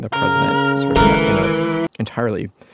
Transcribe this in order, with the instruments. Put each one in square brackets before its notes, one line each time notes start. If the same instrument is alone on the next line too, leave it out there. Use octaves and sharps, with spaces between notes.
[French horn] C#3 [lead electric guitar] A#4
[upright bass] D#3 G#3 [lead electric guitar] E3 [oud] A#4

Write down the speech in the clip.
the president, sort of in a in a entirely